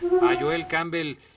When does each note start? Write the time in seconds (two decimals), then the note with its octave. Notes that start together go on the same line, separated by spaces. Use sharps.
0.01 F4
0.10 F#4
0.20 F4
0.30 F#5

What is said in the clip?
a Joel Campbell